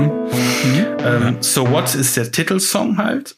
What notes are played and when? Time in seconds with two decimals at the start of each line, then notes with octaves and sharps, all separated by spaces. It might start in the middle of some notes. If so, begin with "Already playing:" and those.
Already playing: A3 E4
0.10 B3
0.32 B2 B3
0.54 D4
0.77 D4
0.99 D3 B3
1.65 B2